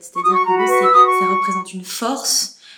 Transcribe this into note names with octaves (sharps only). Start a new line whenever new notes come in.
C#6
F#4 D#6
C#6
F#4 A#5
B5
B4 C#6
E6
F#4 D#6
C#6